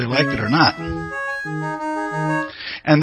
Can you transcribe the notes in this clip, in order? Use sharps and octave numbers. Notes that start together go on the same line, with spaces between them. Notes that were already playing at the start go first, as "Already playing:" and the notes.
C#3 C#5
E5
E5
E5
E3 G#4
G#4
C#5
G#5
D#3 G#4
D#4
D#4
G#4
D#3 D#4
C#5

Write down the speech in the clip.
they liked it or not. And